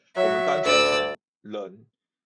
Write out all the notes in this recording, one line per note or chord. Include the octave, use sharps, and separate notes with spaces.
F#3 E5
D2 D5 E6